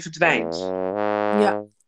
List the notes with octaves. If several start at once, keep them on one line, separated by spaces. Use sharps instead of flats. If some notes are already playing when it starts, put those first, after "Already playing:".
E2
F#2
G#2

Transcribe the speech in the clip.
verdwijnt. Ja.